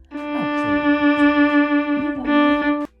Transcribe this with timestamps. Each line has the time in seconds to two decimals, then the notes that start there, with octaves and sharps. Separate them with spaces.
0.17 D4
2.27 D4